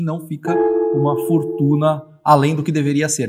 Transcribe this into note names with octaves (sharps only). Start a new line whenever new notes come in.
E4 F4 A4 G#5